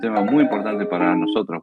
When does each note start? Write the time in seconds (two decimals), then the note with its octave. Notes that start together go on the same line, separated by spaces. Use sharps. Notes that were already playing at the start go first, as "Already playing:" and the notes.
Already playing: C#4
0.16 B4 F#5
0.28 E5
0.40 C#4 D#5
0.52 E5
0.72 G#4
1.00 D#4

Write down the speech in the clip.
tema muy importante para nosotros,